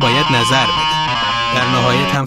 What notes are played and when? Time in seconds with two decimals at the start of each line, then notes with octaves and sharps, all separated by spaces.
0.01 D#3
0.14 F3
0.26 D#3
0.40 F3
0.52 D#3
0.65 F3
0.77 D#3
1.07 B2
1.15 A#2
1.22 G#2
1.29 A#2
1.61 F#2